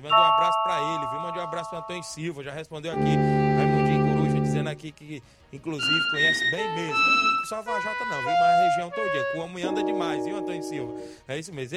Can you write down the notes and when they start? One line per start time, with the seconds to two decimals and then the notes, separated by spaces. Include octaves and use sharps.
0.09 E5 A5 C#6 E6 F7
2.94 D2 G4
5.80 F6
6.16 A#6
6.58 A4
6.91 E6
7.67 B4
8.26 F5
8.92 C#5
9.63 D#4 F#4 A#4 D5 G#5